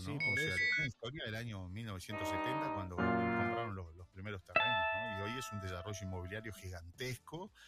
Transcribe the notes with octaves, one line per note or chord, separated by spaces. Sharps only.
C#7
G#6
B6
F#6
G2 D#4
F#2 A#2 A#3 F4
E5 A5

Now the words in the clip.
sí, por o sea, eso. una historia del año 1970 cuando compraron los, los primeros terrenos, ¿no? Y hoy es un desarrollo inmobiliario gigantesco,